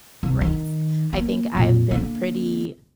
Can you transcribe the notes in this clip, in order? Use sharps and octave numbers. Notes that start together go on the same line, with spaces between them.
C2
D#3
A#3
F2 A#2
D3 A#3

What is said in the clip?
race. I think I've been pretty,